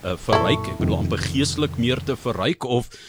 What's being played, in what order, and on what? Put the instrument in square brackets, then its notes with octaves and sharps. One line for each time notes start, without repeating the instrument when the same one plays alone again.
[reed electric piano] F#2 A#2 C#6 [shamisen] E4 A4
[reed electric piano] F2 C3 D#3